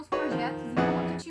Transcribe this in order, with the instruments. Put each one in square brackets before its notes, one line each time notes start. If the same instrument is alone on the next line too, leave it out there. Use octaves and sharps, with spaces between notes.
[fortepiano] D#4 F#4 G#4 B4 C#5
D#3 F3
A#1 F2 E3 B3 G#4 F#5